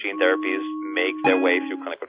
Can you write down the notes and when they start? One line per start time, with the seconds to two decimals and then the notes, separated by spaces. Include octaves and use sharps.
0.12 D#4 C#6
1.24 C#4 G#5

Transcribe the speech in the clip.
gene therapies make their way through clinical